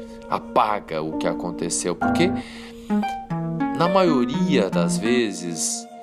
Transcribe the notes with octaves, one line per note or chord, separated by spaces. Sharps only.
D4
A1 E2 F5 G5 F6
G#3
G5
E3
C#4
D5
B3
F#3
F3
A#3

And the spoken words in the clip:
apaga o que aconteceu, porque na maioria das vezes